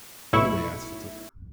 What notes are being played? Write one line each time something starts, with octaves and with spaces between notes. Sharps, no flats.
B1 A2 E4 C#6